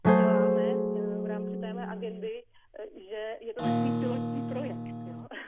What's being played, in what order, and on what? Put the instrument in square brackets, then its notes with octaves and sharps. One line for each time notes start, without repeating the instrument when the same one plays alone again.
[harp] F#3 A3 G#4 A4 C5
[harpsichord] D#2 A#2